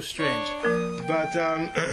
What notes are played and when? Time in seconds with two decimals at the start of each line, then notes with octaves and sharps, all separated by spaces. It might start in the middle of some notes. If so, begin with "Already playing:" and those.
0.19 D4 C#5
0.63 F3 A#3 A#4 D#6
1.03 G5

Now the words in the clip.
strange, but um,